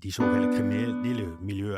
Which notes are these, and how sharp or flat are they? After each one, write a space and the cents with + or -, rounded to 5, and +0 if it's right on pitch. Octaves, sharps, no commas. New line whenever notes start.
B3 +5 D4 +0